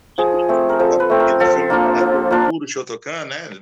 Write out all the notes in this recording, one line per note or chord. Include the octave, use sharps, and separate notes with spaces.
F3 G#4
A3 C4
A#4
F3 A4
B4
A3 C4
A#4
F3 A4
A#3 D4 F4
F3
A#3 D4 F4